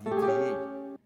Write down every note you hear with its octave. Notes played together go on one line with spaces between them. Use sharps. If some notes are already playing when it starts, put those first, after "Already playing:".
A3
G4
G#4
G4
C#4